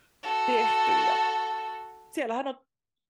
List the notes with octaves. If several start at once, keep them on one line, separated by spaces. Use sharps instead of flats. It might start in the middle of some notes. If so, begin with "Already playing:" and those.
F#4 A4